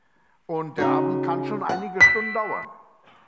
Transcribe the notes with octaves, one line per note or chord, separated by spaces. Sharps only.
C#3 D#4 F#4
F#5
B6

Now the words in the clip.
Und der Abend kann schon einige Stunden dauern.